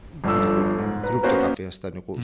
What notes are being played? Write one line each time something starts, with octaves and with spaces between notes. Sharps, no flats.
G1 G2 F3 A4 E6
G#2
B4 A#5
A#3 B3 C#4 F#4 A#4 C5